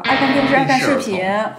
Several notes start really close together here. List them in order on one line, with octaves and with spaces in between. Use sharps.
A#3 C#3 D#4 A3